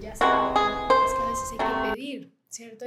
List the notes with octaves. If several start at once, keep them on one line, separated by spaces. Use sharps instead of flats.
C3 E3 G#3 F#4
G#4
C5
C3 F#3 A3